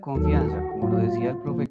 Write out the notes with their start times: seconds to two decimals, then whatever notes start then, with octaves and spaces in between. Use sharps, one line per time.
0.15 D#2 D#3 F#3 A4
0.41 A4
0.48 F#4
0.82 A2 F#3 F4
1.47 A#2 F3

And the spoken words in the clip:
confianza, como lo decía el profe